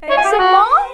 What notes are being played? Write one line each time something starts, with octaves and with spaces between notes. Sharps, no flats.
C#5
G#5
G4
G#4
F#4